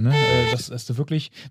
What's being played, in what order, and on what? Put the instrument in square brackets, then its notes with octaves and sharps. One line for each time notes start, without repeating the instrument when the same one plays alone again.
[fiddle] A4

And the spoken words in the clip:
Ne? Äh, das, dass du wirklich,